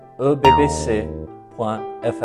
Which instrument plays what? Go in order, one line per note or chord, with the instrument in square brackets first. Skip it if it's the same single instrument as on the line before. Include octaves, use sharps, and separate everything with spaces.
[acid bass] D#2 [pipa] A#5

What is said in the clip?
ebbc.fr.